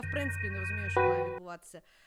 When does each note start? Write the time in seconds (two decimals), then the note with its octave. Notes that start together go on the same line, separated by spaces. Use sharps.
0.03 F#2 D#3
0.97 F#4 B4 G5